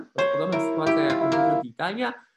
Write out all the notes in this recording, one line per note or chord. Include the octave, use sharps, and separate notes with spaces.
C5 C#5
E4 A#4
E4 G4
F4
E4
A#3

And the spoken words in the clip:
To jest podobna sytuacja jak na Giro d'Italia,